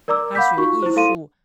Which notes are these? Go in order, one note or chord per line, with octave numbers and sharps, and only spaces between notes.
A#4 D5 A#5 D6 E6
F5 F#5 B5 D6 G6 B6
D#4 F4 F#4 C#6
E4 C5
E4 A4 F5 C6 D#7